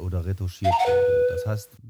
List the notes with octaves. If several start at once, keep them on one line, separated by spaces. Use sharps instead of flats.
F5
A#5
F#5
B4